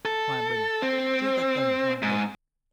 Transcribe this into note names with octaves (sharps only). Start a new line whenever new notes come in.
A4
C4
G#2